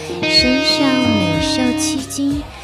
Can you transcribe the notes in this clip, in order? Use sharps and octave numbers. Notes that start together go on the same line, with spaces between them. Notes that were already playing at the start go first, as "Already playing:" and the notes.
Already playing: D#3
F3
D#4
C#3
G2
C#3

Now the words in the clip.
身上每瘦七斤，